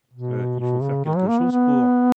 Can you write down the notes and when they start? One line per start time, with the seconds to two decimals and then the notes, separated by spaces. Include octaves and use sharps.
0.13 B2
0.59 B2
0.82 C#3
1.05 D#3
1.17 F#3
1.28 A#3
1.39 B3
1.51 B3